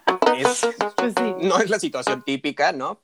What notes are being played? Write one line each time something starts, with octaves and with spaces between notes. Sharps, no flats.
F#3
E4
B3 D#4
B3
A#3
G#3
F#3
F#3
G#3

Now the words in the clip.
es, pues sí. no es la situación típica, ¿no?